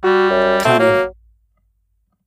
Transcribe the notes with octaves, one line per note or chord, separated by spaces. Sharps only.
G3 F#4
F#2
A3 C4
F#3 A#3